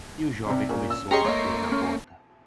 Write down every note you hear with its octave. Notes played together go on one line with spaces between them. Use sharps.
C3 G3
A#2 C#4
E6
C#4 G4 G#4 D#5 A#5 C6 C#6
A3 A#3 C#5 D#5
C#4